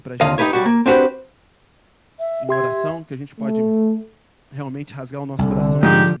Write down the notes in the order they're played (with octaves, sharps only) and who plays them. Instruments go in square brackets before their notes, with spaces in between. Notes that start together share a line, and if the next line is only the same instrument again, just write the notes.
[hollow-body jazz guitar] D#2 D3 F4 D#5 F5
D#4 E4 G4 B4 C#5
B1 G3 F#4
A#3
C4 D4 F#4 G4 B4
[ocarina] E5
[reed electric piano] G4 C6 G#6 [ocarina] E5
[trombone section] A3
[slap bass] C2 [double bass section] D3
[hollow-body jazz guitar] G#2 [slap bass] F3 [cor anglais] G4